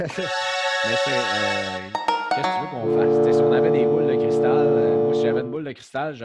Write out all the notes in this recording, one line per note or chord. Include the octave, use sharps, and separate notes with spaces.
C#5 F#5 A5 E6 G#6 A#6
A#5
A#4
F#5
F#3
A#2 D3